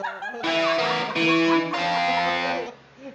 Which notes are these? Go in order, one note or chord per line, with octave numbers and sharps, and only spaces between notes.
E3 E4
B3 A#4
E3
C4 F4